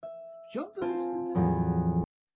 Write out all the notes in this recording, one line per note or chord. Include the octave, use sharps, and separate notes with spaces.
E5
C4 F4 C5 G#5 A5
E2 A2 F3 F#3